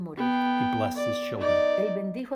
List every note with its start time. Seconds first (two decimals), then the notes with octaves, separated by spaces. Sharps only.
0.17 B3 G5
0.96 D5
1.38 D#4 D5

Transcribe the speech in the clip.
morir. He blessed his children. Él bendijo